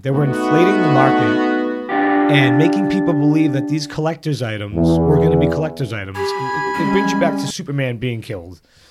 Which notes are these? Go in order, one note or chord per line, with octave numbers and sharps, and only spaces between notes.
A3 B3 D#4 F#4
D4 F4 G4
E2
G4 G#5 B5
G3 G#3 C#4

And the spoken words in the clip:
They were inflating the market and making people believe that these collectors' items were going to be collectors' items. It, it brings you back to Superman being killed